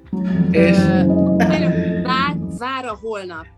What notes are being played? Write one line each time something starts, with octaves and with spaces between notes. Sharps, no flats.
F#3
F2
F#1
F#1 C5
C#3
D#5
C#3
F3 D#5
F2
A4
A3
A3
F2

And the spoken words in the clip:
Yes. Uh, I know. Vár, vár a holnap.